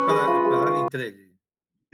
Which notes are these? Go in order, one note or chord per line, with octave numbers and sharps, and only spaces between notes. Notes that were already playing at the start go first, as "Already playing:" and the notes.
Already playing: C#4 B4 C#5
G#3 D#5
F4
G#3
F4